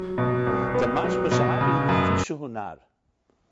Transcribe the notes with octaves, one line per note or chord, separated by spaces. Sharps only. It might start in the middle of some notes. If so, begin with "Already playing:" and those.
Already playing: F#3
B2
C2
B3
F#3
B2
C#3
F#2